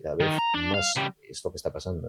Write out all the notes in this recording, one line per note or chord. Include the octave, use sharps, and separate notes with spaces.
D#3
A#5
D4
F5
C#3 G3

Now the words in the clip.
Cada vez más es lo que está pasando.